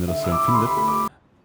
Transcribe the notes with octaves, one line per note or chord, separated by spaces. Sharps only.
D3 E5
E6
D3 D6
B5
D3 C6
B5
A3 B5
D6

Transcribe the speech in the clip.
der das so empfindet,